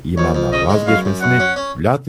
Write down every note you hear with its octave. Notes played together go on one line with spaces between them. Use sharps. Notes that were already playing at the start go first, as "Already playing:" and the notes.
F2 C#5
F2
C#3 D#5
G#3
F#2 F5
F#2
F#2 F#5
C#4
C#4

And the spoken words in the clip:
imandan vazgeçmesini, Lat